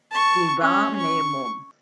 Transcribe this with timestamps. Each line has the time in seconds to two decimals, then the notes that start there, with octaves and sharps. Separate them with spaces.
0.11 A5 C#6
0.60 C#4
0.99 C#6